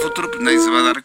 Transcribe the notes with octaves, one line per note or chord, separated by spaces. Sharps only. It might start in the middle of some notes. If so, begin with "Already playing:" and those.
Already playing: A#4
E4